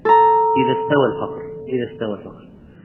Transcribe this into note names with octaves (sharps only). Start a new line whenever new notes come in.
A4 A#5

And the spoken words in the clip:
إذا استوى الفقر إذا استوى الفقر.